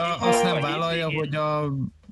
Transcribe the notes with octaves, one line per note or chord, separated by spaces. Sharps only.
A#3 F4 G5